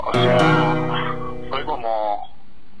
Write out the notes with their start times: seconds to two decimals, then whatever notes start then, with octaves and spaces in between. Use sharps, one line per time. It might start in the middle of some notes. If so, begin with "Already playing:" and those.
0.14 F2 B2
0.39 D#3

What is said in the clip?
O sea, fue como,